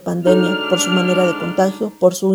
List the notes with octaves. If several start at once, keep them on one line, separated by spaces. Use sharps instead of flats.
D3 G#3 D4 D#4 F#4 A4 C#5 F6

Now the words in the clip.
pandemia por su manera de contagio, por su